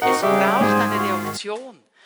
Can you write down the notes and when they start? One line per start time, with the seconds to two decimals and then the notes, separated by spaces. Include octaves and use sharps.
0.02 C4 D#4 F#4 A#4 F#5
0.22 C#3 G3 G4 G#4 E5
0.61 G#2 G#4 C5
0.90 F4 F#4
1.19 D#3 F#4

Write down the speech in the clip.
Es braucht eine Reaktion.